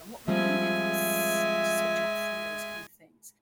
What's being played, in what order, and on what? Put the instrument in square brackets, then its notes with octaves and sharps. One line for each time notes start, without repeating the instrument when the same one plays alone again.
[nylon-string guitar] F3 G3 C4 [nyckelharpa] G#3 G#5 [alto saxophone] E5